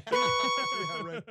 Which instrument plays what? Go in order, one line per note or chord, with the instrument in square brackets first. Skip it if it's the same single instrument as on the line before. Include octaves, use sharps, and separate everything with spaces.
[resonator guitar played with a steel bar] B4 [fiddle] C#6